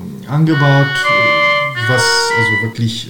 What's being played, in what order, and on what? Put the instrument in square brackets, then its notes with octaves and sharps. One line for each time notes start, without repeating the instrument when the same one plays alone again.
[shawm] F#4
[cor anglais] D5 [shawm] C6
[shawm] F#4
[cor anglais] A#4
[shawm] B5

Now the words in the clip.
äh, angebaut, was also wirklich,